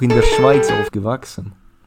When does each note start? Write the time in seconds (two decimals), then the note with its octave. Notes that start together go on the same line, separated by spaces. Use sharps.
0.10 B2 A4
0.22 A#4
0.31 B2 A4
0.53 G3
0.69 G#4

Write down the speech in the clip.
in der Schweiz aufgewachsen.